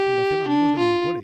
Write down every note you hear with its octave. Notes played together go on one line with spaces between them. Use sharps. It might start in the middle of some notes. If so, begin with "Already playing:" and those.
Already playing: G4
D4
F4